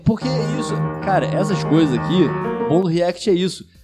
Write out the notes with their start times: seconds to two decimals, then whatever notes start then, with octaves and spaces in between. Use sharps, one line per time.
0.21 D#2
0.38 G#3
0.53 D#3
0.69 D#2
0.85 D#2
1.02 D#2
1.17 D#2
1.33 D#3
1.49 D#2
1.65 G#3
1.81 D#2
1.96 D#2
2.13 F#3
2.28 F#3
2.44 A#3
2.60 A#3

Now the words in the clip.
Porque é isso, cara, essas coisas aqui, o bom do react é isso.